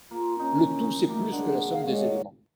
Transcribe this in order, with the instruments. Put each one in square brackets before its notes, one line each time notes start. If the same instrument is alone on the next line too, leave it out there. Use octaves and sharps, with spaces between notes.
[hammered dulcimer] A#3 [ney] F4
[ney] C#4 [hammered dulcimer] D#4
[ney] A3 [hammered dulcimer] A#3 D6
[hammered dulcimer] G#3 D5 F#5 [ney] D4
[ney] F5
[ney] G#3 [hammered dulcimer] C#5